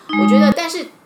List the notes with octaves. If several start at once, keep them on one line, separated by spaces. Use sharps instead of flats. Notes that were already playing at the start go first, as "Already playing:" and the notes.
G#3 D#4